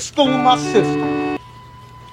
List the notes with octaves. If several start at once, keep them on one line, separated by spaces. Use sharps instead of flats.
D3 D4
D3
F#4
D3
D4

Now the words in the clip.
school with my sister.